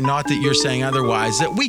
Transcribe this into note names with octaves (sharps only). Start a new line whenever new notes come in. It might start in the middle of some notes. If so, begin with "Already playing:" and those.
B5
D4
A4
E4
D6
G4
D#4
G#5